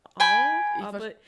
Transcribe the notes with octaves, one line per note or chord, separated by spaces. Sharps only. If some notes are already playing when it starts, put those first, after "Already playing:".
G5 G#5 B5